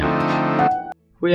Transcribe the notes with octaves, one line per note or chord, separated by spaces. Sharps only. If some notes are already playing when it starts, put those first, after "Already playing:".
Already playing: D3 F3 A3 C4 D#4 G5
F#5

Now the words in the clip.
anos. Foi